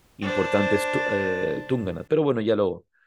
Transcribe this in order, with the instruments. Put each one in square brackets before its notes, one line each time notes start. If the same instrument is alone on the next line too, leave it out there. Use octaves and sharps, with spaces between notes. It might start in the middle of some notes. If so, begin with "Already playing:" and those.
[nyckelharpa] D4 C5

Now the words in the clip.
importante es eh, Tungana. Pero bueno, ya lo,